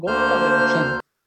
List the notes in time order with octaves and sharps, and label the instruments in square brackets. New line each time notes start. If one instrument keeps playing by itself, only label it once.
[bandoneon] D2 D3 A#3 C5 F6 G6